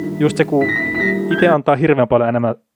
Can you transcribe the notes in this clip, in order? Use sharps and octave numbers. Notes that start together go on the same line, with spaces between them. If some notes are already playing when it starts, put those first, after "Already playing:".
Already playing: G2 D#3 B6
G#3
G#2 B6
A#6
B6
B6
G3 A#6
G6
G#6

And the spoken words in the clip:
just se, kun itse antaa hirveän paljon enemmän